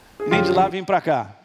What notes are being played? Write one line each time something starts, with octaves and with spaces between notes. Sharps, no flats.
G#4
F#2 D3 F3 F4 G4